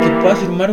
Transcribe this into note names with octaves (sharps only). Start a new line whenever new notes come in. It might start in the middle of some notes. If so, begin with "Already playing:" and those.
Already playing: E3 G3 A#3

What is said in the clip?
que puedas firmar